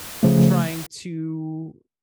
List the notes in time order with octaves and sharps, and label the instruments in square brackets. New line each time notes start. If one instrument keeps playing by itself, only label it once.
[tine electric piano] C#3 F3 A3